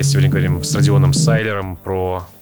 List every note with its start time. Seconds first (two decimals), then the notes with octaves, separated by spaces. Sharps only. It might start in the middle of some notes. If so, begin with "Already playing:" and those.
Already playing: C#3
0.33 D3
0.74 C#3
1.16 D#3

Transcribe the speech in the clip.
Сегодня говорим с Родионом Сайлером про